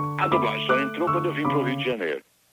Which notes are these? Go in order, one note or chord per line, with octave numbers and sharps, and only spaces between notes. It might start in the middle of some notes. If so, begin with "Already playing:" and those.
Already playing: D3 C#6
E6
A3 B5 D6
A3 D6 F#6
D3 C#6 E6
C#3 B5 D6